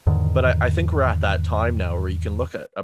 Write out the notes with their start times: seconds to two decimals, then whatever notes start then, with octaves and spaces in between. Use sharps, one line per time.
0.07 E2 G#2 D3 D#3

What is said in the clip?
But I, I, think we're at that time now where you can look at a